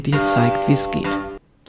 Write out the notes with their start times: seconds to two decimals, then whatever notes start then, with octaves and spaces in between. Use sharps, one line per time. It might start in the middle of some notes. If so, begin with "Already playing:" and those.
0.12 G2
1.04 G2